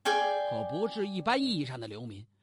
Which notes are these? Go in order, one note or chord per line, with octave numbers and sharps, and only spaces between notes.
G#4 D5 G5 G#5